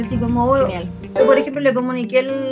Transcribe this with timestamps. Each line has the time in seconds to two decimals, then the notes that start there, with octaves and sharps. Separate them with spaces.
0.11 A#1 E2
1.16 G3 A4